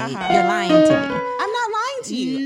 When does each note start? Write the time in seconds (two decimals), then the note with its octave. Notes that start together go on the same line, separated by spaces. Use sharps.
0.21 F#5
0.30 F4 F5
0.69 D#4 D#5
0.90 C#4 C#5
1.10 B4